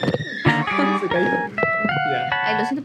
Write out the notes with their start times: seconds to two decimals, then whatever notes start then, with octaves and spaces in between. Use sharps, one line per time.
0.46 D3 D#3 A#3 A#5
0.67 G3 G#4
1.11 A#4 G#5
1.58 E5
1.89 F5 F#5
2.32 C#5 F#5 A5 B5